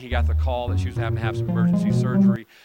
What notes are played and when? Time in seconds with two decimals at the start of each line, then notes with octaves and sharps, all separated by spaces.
0.12 D#2
0.68 F#2
0.96 A#2
1.24 A#2
1.48 F3
1.73 G#3
1.90 B2
2.14 G3